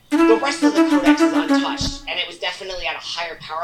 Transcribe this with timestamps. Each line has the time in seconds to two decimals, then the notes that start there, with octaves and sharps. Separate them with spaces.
0.12 D4
0.18 E4
0.62 D4
0.76 E4
0.90 D4
1.06 D4
1.19 E4
1.34 D4
1.49 C#4